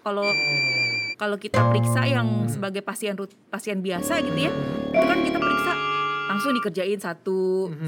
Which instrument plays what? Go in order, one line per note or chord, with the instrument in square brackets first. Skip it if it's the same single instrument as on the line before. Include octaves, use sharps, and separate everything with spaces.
[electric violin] D7
[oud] A#2 C5
[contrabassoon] D1 [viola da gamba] G2 D4 C#5
[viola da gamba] C4 C#4 E4 [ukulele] F#4 E5 F5 [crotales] D7
[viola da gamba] D3 G#4 [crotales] D6 F6 F7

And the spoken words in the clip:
Kalau Oh. kalau kita periksa yang sebagai pasien pasien biasa gitu ya, Mhm. itu kan kita periksa langsung dikerjain satu Mhm.